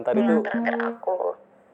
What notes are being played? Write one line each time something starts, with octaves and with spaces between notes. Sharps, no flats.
A3
A#3
A3
A#3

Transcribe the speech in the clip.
Tadi tuh traktir aku.